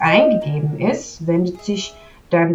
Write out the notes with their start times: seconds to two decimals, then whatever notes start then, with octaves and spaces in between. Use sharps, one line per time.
0.03 D#5 G5
0.41 A#3 G#5
1.55 G#4 E5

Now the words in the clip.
eingegeben ist, wendet sich dann